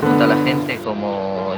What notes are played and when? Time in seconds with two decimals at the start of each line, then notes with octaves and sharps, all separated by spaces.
0.02 D3 B3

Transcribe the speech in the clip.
juntar a la gente, como